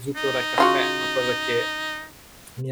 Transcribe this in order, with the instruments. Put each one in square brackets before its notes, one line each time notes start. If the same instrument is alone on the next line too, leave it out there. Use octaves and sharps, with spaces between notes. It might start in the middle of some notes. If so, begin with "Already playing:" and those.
[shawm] D#4
[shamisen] C#3 F4 F#4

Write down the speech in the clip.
zucchero dal caffè, una cosa che mi